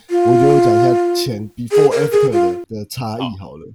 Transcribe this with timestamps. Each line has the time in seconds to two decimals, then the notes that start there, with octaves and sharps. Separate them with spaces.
0.10 F4
1.72 G#4
1.92 A#4
2.12 G#4
2.33 F4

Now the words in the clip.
我觉得我讲一下前 before after 的的差异好了。